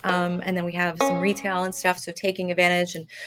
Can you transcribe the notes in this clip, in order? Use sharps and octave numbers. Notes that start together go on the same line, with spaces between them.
F3
C#4